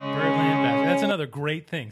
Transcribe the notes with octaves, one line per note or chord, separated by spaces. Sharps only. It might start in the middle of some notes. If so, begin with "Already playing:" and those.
Already playing: C#3 G#3
C#4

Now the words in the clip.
Birdland Bash. That's another great thing.